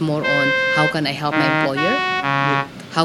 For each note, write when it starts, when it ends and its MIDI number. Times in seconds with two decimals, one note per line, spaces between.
0.23 0.88 72
1.31 1.64 51
1.76 2.19 66
2.21 2.60 49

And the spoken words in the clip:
more on how can I help my employer, Yeah. How